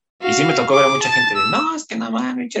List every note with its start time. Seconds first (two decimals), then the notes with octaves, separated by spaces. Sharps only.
0.22 F#4 F5
0.70 G#4 D6
1.03 A5 A6
1.36 E6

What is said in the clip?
Y sí me tocó ver a mucha gente de, no, es que nada más, mucha